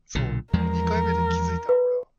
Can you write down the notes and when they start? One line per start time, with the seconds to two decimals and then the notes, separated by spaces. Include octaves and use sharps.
0.15 B1 A#2 D3
0.53 E2 F3 G#3 A#4
1.69 B4